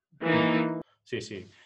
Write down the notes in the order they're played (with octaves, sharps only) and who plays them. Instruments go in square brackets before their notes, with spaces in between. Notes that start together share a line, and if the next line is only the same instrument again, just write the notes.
[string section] E3 A#3 D#4